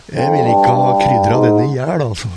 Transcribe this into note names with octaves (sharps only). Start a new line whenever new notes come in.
F2
G2
G2
G#2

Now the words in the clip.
Jeg ville ikke ha krydra denne i hjel, altså.